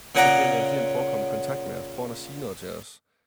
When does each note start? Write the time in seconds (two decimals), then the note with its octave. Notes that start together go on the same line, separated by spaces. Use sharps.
0.15 A#2 C#3 C#4 F#5 A#5 D6